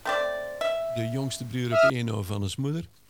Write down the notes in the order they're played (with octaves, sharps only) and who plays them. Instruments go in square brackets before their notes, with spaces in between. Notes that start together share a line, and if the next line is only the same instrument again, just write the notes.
[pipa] A3 C4 D5
E5
[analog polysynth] E5 D#6 F6